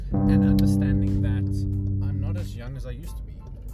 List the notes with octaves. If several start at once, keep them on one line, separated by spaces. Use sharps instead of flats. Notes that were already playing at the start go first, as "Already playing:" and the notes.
C2 G2